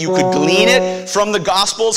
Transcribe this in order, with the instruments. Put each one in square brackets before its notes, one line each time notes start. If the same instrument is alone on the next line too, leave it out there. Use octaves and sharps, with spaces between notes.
[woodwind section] F#3